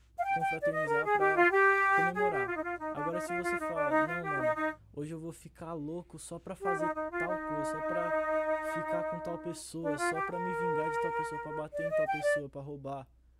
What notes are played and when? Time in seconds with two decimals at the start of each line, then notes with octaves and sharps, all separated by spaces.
0.17 F5
0.23 G5
0.40 G5
0.61 D5
0.71 D#5
0.87 A#4
1.04 G#4
1.20 G4
1.35 F4
1.51 G4
2.15 G#4
2.31 G4
2.47 F4
2.56 D#4
2.63 F4
2.79 D#4
2.95 D4
3.11 D#4
3.27 F4
3.43 F4
3.59 D#4
3.75 D4
3.90 D#4
4.07 F4
4.23 G4
4.39 D#4
4.55 D#4
6.62 G4
6.79 D#4
6.94 D#4
7.10 F4
7.27 D#4
9.82 D4
9.98 F4
10.14 G4
10.30 A#4
11.74 D5
11.90 D#5
12.06 G5
12.22 D5